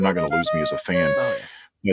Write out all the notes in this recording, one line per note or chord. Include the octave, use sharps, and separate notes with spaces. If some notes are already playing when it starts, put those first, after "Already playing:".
B4
D#5
F5
D#5
C#5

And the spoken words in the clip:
not going to lose me as a fan. Oh, yeah.